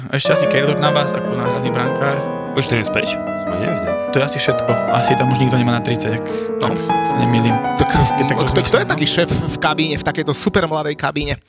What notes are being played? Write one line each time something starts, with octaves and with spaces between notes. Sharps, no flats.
F3 D5
C#5
G#3 D5
F3
G#3 C5
G#3
G#3
C3 B4
E3 A#4
B3 C5
C3 C#5
B3
B3
D#3
G2 D#5
D#3 E5
G2 E5
G2 D#5
G#3 E5
B3 D5
B3
B3
A#2 D#5
G3 E5
A#2 F5
G2 G#5
G2
D#3
D#3
D#3
A#3
A3
A3
E3
E3 G#5
C#3
C#3
B3 G5
F#5
B3
G5
B3
A5
B3 G5
G#3
B2
F#3
D3
F#3
B3
D3
F#3